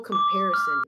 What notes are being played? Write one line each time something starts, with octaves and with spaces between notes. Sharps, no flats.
D6
F6